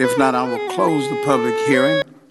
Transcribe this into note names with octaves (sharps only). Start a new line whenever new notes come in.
B4
A4
A4
B4
G#4
F#4
E4
G#4
A4
C#5